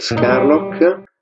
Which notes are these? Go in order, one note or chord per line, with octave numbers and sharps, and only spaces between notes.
A#2
D#4
G#3
G3